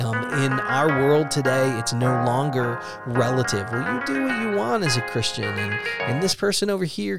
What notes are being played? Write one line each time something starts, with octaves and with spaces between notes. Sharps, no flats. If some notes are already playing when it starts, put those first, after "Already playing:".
Already playing: F2 D#3 F#3
B3
A#2 F#3 A#3
G#3
A#3
D#2 C#3 G#3 C#4
A#2 F#3 A#3
D#2 D#3 G#3
G#2 F3 G#3
F#2 D#3 G#3
A#3
F2 F3 G#3 A#3
B3
C#4
D#4
A#2 F3 G#3 F#4
F2 F3 G#3 G#4
G#2 D#3 F#3 A#4
G#4
G#4
A#4
F#2 C#3 G#3 C#5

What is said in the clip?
Um, in our world today, it's no longer relevant relative. Well, you do what you want as a Christian, and and this person over here